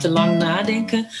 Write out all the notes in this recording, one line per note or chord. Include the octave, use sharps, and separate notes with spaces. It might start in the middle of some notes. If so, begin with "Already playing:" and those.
Already playing: C#3
G#3 E5
C#4
F#2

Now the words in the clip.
te lang nadenken.